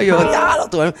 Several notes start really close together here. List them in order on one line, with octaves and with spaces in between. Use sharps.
A#4 A4 G#3 D4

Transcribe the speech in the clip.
Yo, diablo, tú,